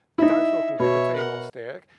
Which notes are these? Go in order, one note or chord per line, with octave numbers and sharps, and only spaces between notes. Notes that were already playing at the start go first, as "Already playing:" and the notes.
D#4 E4 E5
B2 C#5 E5
A#4 F#5